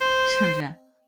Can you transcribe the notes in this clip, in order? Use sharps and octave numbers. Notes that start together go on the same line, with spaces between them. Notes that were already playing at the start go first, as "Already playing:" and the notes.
Already playing: C5